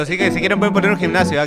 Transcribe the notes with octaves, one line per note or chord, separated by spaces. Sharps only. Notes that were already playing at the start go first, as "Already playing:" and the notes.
G#2 B3 E4 F4 D#5 F5
E4 C5 C#5
F3 G3 A3
F3 C#4 C#5
F2 D#3 E3 A#3 G#4 E5
F#2 B2 F3 A3 B3 C#4